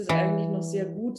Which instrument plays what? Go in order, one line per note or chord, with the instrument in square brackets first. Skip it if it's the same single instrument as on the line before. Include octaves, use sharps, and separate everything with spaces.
[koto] E3